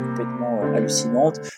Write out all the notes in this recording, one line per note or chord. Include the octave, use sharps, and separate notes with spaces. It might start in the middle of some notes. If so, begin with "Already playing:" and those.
Already playing: C3 G3 A#3
D3 A3 C4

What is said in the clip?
complètement euh, hallucinante